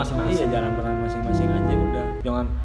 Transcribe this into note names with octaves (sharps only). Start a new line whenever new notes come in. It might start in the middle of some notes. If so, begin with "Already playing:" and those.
E4
F4
F4
G2 E3 F4
G#4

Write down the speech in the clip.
masing-masing. iya jalan peran masing-masing aja udah. Jangan